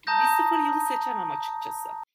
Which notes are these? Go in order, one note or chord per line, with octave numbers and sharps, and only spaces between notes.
A5 A#5 D#6 G6 A#6